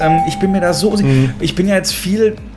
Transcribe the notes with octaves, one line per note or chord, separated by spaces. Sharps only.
G5